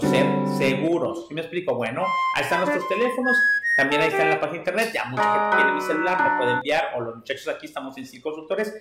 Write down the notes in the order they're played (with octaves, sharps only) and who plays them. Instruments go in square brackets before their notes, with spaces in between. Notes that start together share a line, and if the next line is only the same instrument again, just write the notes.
[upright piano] D3 F#3 G3 C4
[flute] C6
B5
D4
C6
G#6
A#6
A4
G4
[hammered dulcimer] G#3 D5 A#5
F#3 B4
D4 A#5